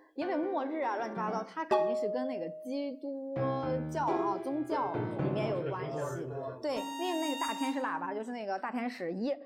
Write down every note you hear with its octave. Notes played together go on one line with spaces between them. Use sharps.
B3 D4 F#4 C5 F#5
F#4 G4
D4 E4 C#5 A#5
F4 G4
F#3 A#3 G4
G3 A#3 C4 E4 F#5
F#4 D#5 G#5 C#6
C2
D#2
E4 F4 G4 G#4
D4 A4 C5
A#1 G#2 A4
G#1 C#2 C#3 F#3
C#4 A#5